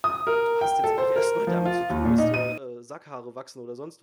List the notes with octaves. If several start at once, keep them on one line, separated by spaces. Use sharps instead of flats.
D#6
A#4
G5
A4
C5
A#4
F3
F4
D#2
A#2
D#4
D#7